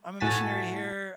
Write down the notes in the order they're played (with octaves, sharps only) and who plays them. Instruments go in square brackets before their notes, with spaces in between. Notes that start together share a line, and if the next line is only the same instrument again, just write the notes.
[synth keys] A2 F#4 G#5 A5 A6 B6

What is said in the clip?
I'm a missionary here.